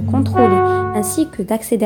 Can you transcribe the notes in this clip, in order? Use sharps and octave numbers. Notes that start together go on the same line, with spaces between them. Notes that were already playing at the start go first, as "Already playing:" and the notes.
Already playing: G2 D3 A3
F#4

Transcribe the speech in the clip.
contrôler, ainsi que d'accéder